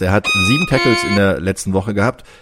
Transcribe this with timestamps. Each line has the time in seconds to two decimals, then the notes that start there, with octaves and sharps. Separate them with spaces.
0.25 D#6
0.74 F4 C#7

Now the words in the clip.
Er hat sieben Tackles in der letzten Woche gehabt